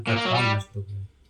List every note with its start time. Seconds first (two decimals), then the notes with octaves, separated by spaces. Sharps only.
0.08 A#2
0.17 A#3
0.26 F#3
0.35 G3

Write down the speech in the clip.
तत्काल नष्ट हो गए।